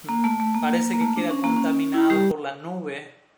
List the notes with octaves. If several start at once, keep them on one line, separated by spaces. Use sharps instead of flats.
A#3
A3
A3
A#3
A#3
A3
D4
C#4
A#3
C#4
E4
G3 G4